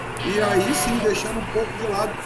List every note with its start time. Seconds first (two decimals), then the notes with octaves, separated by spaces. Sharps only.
0.20 A#2
0.37 D5 F5 F#5
0.66 C#2 F#3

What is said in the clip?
e aí sim deixando um pouco de lado.